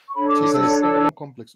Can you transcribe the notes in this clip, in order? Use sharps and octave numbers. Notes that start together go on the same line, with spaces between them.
C#6
D4 A4 C#5 B5
D6
D6
E6
E6